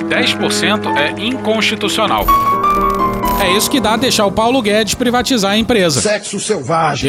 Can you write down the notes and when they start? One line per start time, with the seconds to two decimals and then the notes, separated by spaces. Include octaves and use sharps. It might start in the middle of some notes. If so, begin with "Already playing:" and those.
Already playing: G#2 E3 G#3
0.16 G#2
0.39 G#3
0.63 G#2
0.86 E3 A5
1.11 G#2
1.34 G#3
1.58 G#2
1.82 E3
2.06 G#2
2.28 A#2 C#6
2.46 C#6
2.52 G3
2.63 D6
2.76 G3
2.82 C#6
2.99 A#2 C6
3.23 A#2 B5
3.46 G3 C6
3.70 G3
3.94 A#2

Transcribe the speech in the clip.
10% é inconstitucional. É isso que dá a deixar o Paulo Guedes privatizar a empresa. Sexo selvagem.